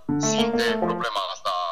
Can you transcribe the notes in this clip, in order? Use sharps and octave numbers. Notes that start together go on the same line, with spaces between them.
D3
A3
A#3
A#3
A3
F3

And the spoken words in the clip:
simte problema asta